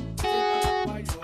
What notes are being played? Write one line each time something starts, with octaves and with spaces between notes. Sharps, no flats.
F#4 G#4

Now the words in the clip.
sin pagar payola.